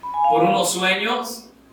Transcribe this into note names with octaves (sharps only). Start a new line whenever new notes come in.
B5
G#5
F5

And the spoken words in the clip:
por unos sueños.